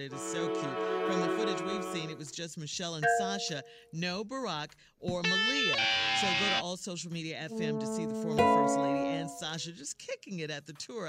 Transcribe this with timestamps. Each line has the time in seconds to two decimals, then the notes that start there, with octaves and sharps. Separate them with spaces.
0.12 F#3 E4 F#4 A4
3.03 A#4 F5 G6 G#6
5.25 A4
5.74 C#5 G5
7.52 A3
8.38 C#4 B4 F5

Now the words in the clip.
It is so cute. From the footage we've seen, it was just Michelle and Sasha, no Barack or Malia. So go to all social media FM to see the former First Lady and Sasha just kicking it at the tour.